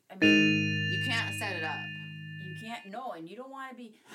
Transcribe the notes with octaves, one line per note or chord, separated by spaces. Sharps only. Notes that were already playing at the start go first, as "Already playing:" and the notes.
G#2 D#3 A6 D#7 F7